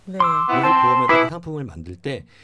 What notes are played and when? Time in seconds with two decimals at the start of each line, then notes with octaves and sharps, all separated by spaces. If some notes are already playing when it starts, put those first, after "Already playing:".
0.20 C6 D6 E6
0.49 B3 C4 E4 F#5
0.63 C4 A5 C6
1.09 E4 G#4 B4 B5 D6